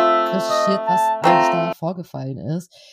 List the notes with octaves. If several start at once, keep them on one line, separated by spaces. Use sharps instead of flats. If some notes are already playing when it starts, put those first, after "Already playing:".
Already playing: A3 C4 F4 E5
D#5
A5
A3 C4 F4 A#5